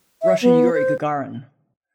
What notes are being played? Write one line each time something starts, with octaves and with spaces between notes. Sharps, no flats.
E5
B3
C5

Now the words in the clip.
Russian Yuri Gagarin.